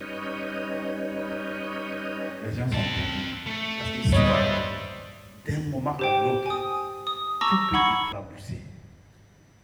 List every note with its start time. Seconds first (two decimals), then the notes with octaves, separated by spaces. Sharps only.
0.01 G3 C#4 D#4 B4 C#5 D#5
2.72 C4 A5
3.46 A3
4.13 G3 B4 C#5 D#5
4.29 C5 D5 E5
5.99 G4 C5 G5
6.46 G#5 D#6
7.07 D#6
7.41 A5 A#5 C#6 D6 E6 A#6
7.74 F#5 B5 C#6 G#6